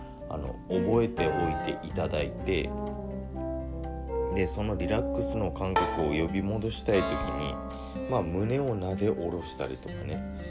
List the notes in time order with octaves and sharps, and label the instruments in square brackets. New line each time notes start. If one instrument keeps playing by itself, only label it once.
[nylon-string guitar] F#3 A#3
[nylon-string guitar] E3 G#4 [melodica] C4 D#4
[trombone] G#3
F#3
G#3
G3
E4
E3
A#4
[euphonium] C#4
[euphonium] A2 [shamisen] A4
[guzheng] G#3 A3 C#4 G#4